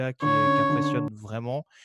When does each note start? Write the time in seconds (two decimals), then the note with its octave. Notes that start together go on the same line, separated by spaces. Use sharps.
0.22 D3 C#5
0.46 C#4
0.70 D3